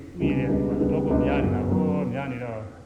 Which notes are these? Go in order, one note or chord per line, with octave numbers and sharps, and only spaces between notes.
C#2 C#3 G3 B3 D4
C#2 C#3 G3 B3 D4
C#2 C#3 G3 B3 D4
C#2 C#3 G3 B3 D4
G1 F#2 C#3 F#3 B3
C#3 F#3 B3